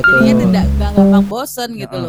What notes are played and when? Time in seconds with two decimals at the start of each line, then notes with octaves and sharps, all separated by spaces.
0.04 F6
0.21 A3
0.43 F#3
0.63 C#2
0.97 G3